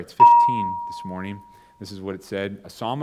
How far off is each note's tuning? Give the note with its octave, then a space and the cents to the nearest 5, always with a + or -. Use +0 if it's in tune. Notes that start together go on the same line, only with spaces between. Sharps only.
A#5 +30